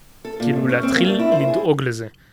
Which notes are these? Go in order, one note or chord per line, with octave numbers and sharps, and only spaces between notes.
A4
A#2
G#2
C#4
C4
A#3
D4
E4
C5
G#4